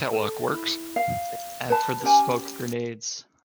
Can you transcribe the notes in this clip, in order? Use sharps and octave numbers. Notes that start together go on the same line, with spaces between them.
A4
E4
F5
B4 A5
C#4 G4 G#5